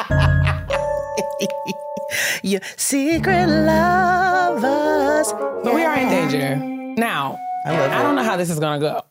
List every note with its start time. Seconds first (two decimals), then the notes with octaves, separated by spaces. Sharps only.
0.10 G#1 F2 C#3 D#5 G#6
0.70 C#5 D5 A5
3.13 D2 D#3 G#3
4.32 D4
4.48 A#4
4.62 A2
4.84 D#2
5.07 A3
5.26 G#3
5.40 C#4
5.53 F#2
5.70 A#3
5.96 C4
7.32 F#5
7.69 C3 F#3 A#3 C#4 E4 F#4 D#5 E5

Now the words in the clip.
Your secret lovers. But we are in danger. Now, I love it. I don't know how this is gonna go.